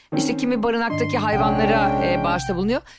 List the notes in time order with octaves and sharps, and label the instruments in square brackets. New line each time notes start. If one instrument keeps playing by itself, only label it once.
[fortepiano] D#3 C4 C#4
[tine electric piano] G#2 D#3 D4 [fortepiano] D#5 [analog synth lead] C6
[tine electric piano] A#1 C3 F#5 [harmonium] G#3 C#4 D4 [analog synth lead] G5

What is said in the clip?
işte kimi barınaktaki hayvanlara e, bağışta bulunuyor.